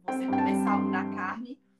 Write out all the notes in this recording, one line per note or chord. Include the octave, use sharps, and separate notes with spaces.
C4 G5
G2 G5
A5
G3
G2 C6